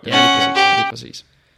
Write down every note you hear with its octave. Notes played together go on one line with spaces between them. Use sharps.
C#4 F#5
G4